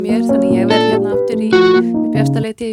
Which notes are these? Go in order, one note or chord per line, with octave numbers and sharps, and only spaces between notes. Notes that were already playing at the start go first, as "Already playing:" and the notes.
Already playing: F#3
A#3
C#4
A#2
D4 A4
G4
B4
A3
F3 F#4
A#3
D#4
C#3